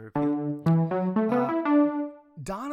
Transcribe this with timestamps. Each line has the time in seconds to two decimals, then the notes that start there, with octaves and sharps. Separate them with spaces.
0.15 D3
0.66 E3
0.91 F#3
1.16 A3
1.32 B3
1.49 E4
1.65 D4